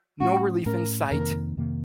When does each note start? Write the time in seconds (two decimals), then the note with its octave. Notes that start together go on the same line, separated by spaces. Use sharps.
0.20 A2 A3 C#4 F#4
0.66 A2 A3 C#4 A#4
1.11 F2 C3 D#3 A#3 A#4
1.57 F2 C3 D#3 A#3